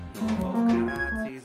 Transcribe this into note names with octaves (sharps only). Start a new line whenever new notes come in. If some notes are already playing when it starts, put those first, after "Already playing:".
A3
F#3
A#3
F4
G#6
A3